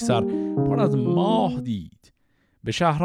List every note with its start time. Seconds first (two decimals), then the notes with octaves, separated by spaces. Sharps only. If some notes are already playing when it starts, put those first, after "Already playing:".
Already playing: A#3
0.08 G3
0.32 D#4
0.57 C#3
0.81 G#3
1.05 F3
1.30 B3